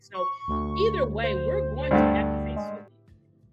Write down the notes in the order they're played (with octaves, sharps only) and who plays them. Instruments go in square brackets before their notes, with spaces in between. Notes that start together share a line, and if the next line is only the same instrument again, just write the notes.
[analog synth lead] C#6
[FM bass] D2
[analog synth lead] C5
[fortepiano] G2 D3 A3
[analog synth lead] G#3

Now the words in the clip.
So either way, we're going to have to face Philly.